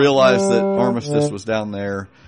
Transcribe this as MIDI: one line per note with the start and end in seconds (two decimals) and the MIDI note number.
0.16 0.90 55
1.01 1.25 50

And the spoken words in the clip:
realized that Armistice was down there